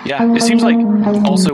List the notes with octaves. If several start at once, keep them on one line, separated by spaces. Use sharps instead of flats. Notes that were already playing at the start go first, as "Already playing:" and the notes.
A#3
A#3
A#3
G#3
G#3
F#3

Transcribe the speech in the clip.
Yeah, it seems like also